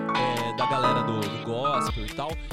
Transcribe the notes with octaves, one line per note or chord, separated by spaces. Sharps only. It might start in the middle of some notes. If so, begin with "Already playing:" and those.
Already playing: E3 A3 C#4
C#6
G#5 B5
G#5 B5
A5 C#6
E6
D#3 A3 C#4 B5 D#6
D#6
D#3 A3 C#6 E6